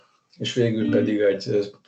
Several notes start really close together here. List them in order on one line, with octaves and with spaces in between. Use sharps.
A#3 D4 A2 B3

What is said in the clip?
és végül pedig egy,